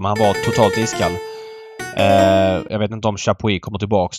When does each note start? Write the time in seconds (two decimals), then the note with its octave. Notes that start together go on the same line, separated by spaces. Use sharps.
0.16 A4
0.24 F#4
0.35 A4
0.44 A#4
0.53 A4
0.63 A#4
0.73 A4
0.82 F#4
0.93 F4
1.02 A4
1.80 F#4
1.99 C#4
2.09 C#4
2.19 D#4